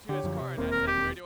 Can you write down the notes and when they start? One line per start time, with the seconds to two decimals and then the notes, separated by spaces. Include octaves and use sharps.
0.09 D3 G4 C#5
0.23 F#2 D3 F3
0.40 C3
0.57 E1 D#2 A#3 C4
0.71 A#4
0.87 G4